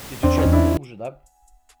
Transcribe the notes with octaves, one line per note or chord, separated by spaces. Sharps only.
E2 C4 D4
C#4 D#4
E2
D4 E4